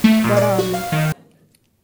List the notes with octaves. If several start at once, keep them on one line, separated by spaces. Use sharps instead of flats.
A3
A#2
D5
F#4
F5
D#3